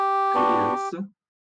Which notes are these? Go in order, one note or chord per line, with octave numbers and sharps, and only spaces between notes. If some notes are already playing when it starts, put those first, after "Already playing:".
Already playing: G4
B3 D4 F#4